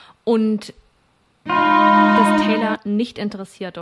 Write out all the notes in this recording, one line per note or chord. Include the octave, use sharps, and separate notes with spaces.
G#3 D#4 F4 B5